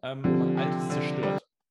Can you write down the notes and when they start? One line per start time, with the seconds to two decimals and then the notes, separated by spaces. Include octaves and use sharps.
0.24 D3 F3 C4 G4
0.57 C3
0.90 D3
1.23 G3